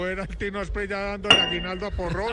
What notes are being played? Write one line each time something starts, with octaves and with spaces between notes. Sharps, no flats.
F7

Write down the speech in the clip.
ver al Tino Esprilla dándole aguinaldo a Porrón.